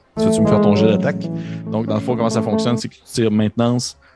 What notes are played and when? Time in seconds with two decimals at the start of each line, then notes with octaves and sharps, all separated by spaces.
0.17 E3 A3
0.38 E3
0.45 G#3
0.59 A3
0.74 F#3
0.81 C#4
1.02 A2
1.24 E3
1.45 A2
1.67 A3
1.88 C#4
2.10 A3
2.31 A3
2.53 A3